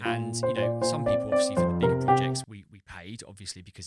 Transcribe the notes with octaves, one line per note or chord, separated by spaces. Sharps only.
A#2 F4
A#2
C5
A#2 C5
D5
A#2 C5
C4 D5
C4 D5
F2 C5
C3 A#4
C3 G4